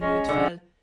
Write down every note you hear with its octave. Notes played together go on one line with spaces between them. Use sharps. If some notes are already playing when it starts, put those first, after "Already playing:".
Already playing: G#3 C#4
D3